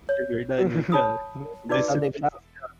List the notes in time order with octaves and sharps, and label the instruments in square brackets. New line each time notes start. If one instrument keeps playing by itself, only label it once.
[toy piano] C#5
C#5 A5 B5 D#6
D#4 F#4 B4 D5 D6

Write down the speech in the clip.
É verdade, né, cara? botar Desse degrau,